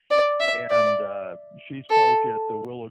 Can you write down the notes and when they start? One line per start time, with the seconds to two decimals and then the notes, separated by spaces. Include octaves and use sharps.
0.11 D5
0.40 E5
0.70 D5
1.90 A4